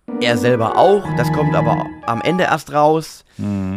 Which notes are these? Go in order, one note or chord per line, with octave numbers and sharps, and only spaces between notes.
A#3 B3 D4
B4 D5
F4 G4 A4 C#5 F#5
D#2 D#3 F3 G#5 A5 B5
D5 G#5